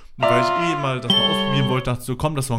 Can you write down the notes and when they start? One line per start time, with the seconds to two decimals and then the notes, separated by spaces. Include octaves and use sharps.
0.23 F4 D5 E5 A#5
1.10 G3 A4 C#5 G7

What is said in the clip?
Und weil ich eh mal das mal ausprobieren wollte, dachte ich so, komm, das war